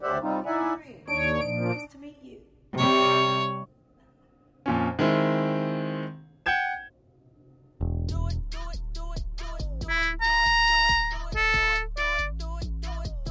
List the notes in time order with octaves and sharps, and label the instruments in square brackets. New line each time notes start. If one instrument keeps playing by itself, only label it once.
[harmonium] D2 G4 C5 D5 E5 F#5
G3 C4 D#4 F4
D#4 E4 D5 E5 F#5 G#5
[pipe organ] D#2 C#5 [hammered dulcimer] D4 D#4 D#5 [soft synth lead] D7
[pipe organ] A#2 F3 [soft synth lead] D7
[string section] C3 G3 [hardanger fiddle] C#5
[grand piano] F2 A#2 C#4
D#3 G#3 C4 E4
F#5 G5 G6 G#6 E7
[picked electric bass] E1
[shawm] E4
A#5
A4
D5